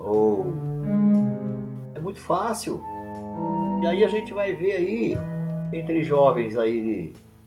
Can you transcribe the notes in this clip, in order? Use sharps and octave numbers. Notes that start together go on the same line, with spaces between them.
D3
G#3
C3
G#2 A5
E3 G3 A#5
B3
E3 B4 D#5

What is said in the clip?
Oh, é muito fácil. E aí a gente vai ver aí, entre jovens aí de